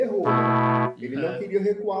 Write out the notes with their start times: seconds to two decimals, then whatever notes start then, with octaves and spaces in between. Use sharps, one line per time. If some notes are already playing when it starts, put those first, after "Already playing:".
0.24 B2 A3 E4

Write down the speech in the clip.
errou, né? Ele é. não queria recuar